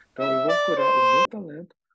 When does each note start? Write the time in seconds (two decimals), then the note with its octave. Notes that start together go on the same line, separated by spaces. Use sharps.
0.19 E5
0.48 D5
0.77 C5